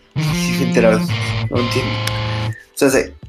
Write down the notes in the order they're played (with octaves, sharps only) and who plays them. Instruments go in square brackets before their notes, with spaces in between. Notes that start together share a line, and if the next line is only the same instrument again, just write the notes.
[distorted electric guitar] D3 D#3
F3
A2 A#3
A2 C5